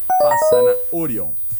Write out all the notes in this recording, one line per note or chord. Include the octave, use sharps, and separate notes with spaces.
F#5
D5
A#5
D#5
B4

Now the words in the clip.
Passa na Orion.